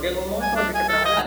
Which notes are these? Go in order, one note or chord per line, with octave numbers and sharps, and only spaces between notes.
G#5
D4
G#5
A4
D#5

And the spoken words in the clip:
dia ngomong kalau di keterangannya sih